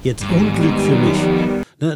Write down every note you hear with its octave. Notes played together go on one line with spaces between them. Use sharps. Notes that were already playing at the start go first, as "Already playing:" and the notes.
G2
G#2 D#3 G3 B3
G#2
F#2
F2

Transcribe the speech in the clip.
jetzt Unglück für mich. Ne,